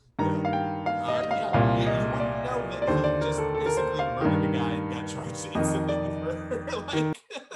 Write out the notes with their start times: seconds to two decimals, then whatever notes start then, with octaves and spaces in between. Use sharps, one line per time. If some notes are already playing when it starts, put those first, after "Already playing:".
0.19 G2 D#3 A#5
0.45 F5
0.53 G5
0.86 F5
1.08 D#5
1.21 D#5
1.31 F5
1.53 C2 A#2 F5
1.86 D#5
2.20 D5
2.82 D5
2.87 D#2 D3 C5
3.04 D5
3.21 A#4
3.38 A4
3.54 A4
3.66 A#4
3.77 C5
3.99 F5
4.21 G2 D#3
5.55 F2 D#3 D#5
5.88 D5
6.93 D#3